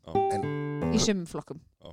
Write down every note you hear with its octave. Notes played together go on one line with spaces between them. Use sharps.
G4
D3
E2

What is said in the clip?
Í sumum flokkum.